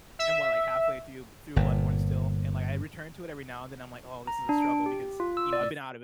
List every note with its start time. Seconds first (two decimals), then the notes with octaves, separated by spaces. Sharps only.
0.19 E5
1.56 G1 A#2
4.27 A#5
4.49 D4
4.62 D7
4.86 G4
5.20 F4
5.37 E6
5.53 D5